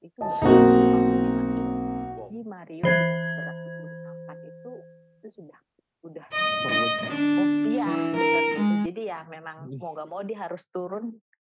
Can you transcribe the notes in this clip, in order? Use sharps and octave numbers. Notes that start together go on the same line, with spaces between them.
D#5 A5
B1 A#3 C4 D#4 F#4
E3 C5 G#6
D#5
D#5
D4
E3
A#4
G#3